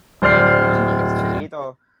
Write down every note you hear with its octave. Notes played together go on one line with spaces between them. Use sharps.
D1 C5 D5 F6 C7